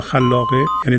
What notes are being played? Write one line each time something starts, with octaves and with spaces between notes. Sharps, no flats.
C6
D#6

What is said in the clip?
خلاقه یعنی